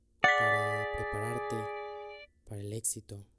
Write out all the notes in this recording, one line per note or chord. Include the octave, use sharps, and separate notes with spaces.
G#4 D5 F#5 A6 B6